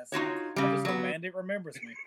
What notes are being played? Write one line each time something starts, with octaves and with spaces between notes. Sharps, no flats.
D#4 F4 F#4 C#5
C#3 G3
F#3 B3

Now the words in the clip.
It's like I just hope Bandit remembers me.